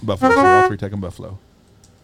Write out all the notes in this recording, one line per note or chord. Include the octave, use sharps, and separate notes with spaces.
C4
A#4
C#4
F#4